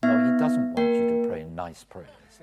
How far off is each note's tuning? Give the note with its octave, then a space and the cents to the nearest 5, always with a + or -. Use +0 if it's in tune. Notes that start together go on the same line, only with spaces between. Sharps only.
B3 +0 D#4 +40 E5 +0
A#3 +0 A#4 +30 G5 +0